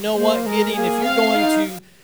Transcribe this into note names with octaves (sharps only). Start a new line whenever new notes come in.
A#3 C5
G#3 A#4
A#3 G#4
C4 F5
D#4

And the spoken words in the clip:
know what, Gideon, if you're going to,